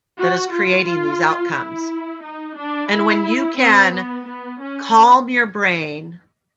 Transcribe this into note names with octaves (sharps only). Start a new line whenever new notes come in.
F#4
F4
F4
E4
D#4
D4
E4
C4
B3
B3
C#4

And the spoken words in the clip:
that is creating these outcomes. And when you can calm your brain